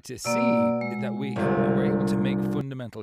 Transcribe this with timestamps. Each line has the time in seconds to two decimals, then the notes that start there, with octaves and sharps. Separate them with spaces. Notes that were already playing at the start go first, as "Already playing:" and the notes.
0.25 B2 A#3 D5 E6
0.81 G#3
1.36 G1 C2